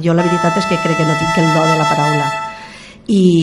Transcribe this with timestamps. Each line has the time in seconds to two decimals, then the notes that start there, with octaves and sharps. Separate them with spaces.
0.19 E5 A5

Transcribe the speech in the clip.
Jo la veritat és que crec que no tinc el do de la paraula. I